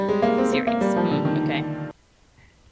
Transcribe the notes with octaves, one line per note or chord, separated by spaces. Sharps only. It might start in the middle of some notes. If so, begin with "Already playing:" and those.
Already playing: G3
G#3
A#3
C4
C4
A#3
G3
F3
D3
D#3